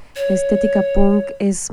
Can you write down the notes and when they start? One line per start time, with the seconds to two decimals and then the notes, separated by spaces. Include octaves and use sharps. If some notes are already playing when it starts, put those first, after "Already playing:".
0.16 C#5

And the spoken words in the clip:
la estética punk es